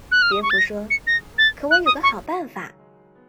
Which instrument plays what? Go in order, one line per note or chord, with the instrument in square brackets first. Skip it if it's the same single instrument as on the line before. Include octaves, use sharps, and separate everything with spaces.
[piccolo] F#6
F6
D#6
C#6
A6
A#6
C#7
A#6
A6
F#6
D#6
C#6